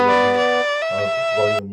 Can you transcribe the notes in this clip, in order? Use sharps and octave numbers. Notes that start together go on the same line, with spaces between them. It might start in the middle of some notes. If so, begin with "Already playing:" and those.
Already playing: B3
D5
D5
E5